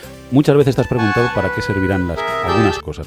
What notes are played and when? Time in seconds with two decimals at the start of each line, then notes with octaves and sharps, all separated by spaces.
0.79 A5
0.98 F#5 G#5 A5 C#6
1.34 B4
2.16 G#4 A#4 E5
2.48 G4 G#4 D5 A5 E6 G6